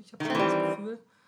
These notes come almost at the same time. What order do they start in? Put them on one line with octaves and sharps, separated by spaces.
D#3 A3 C4 E3 G3